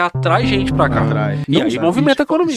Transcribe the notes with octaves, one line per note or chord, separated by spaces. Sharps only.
C3
F1 C4
D3
D3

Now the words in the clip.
atrai gente pra cá. Atrai. E aí movimenta a gente- economia.